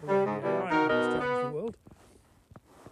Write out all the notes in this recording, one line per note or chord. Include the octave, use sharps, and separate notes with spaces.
G3
G#2 G#3
B2 G3 E4
D#3 D#4 F#4 A#4
B2 B3 D#4 F#4 A#4 D#5
B3